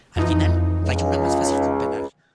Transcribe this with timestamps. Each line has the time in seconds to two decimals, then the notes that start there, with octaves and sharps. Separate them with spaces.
0.16 F2 E3 D#4
0.83 C#2